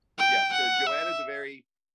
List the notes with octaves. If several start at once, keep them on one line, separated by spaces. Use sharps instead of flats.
G5
F#5
E5